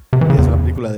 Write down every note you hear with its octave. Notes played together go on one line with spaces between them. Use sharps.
C3
E3
C#3
E2